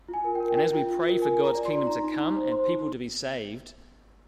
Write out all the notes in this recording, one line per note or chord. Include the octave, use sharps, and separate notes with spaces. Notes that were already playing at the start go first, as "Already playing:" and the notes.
F4
G#5
A#4
G5
A#4
F4 G5
F4
F4
A#4
A#4 G#5
F4
A#5
D5
C6
D5
D#4 A#5
D#4
D#4
C5
C5 C6
D#4